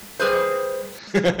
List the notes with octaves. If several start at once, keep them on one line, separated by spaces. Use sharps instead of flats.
G3 G#4 B4 C5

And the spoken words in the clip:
tchau velho